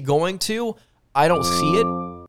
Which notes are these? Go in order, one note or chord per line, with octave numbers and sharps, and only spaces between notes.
F2 D6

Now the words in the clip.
going to? I don't see it,